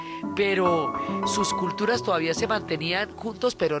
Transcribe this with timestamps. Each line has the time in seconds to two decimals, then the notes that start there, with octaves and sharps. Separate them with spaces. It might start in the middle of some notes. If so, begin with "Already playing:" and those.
Already playing: E3 B5
0.23 G2
0.65 A1 C#6
0.94 C#6
1.08 G3
1.23 B5
1.41 C#6
1.51 G3 B5
1.94 B2
2.37 E2